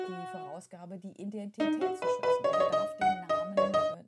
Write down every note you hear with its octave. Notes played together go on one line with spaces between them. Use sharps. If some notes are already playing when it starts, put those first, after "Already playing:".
Already playing: F#4
D#4
F#4
B4
B4
C#5
D#5
C#5
D#5
F#5
D#5
C#5
D#5